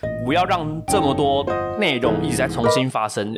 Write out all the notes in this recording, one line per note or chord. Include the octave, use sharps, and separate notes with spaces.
A1 A#2 D#5
G1 F2 C#4 D#4 A4 G5
F4 C5 D#5 F#5 D#6
C2 G#2 E3 B3 A4
A#4 B4 D#5 D6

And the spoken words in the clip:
不要让这么多内容一直在重新发生。